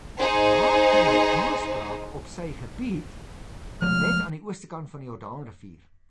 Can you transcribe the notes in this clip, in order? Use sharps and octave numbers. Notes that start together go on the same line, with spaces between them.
D#4 G#4 C5
F3 G#3 A3 F6